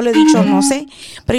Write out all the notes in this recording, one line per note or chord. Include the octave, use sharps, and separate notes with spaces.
D#4
D#4
F#3
C#4